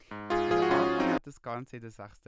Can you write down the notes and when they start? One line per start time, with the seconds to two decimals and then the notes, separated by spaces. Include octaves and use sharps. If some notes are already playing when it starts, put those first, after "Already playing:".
0.11 G#2
0.30 G#2 F4 G#4
0.51 F3 F4 G#4
0.62 F#4
0.71 G#2 C#4 F4
0.89 G#2
1.00 C4 D#4